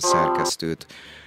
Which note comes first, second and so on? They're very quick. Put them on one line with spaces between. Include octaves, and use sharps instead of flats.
F3 C4 G3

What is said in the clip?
szerkesztőt.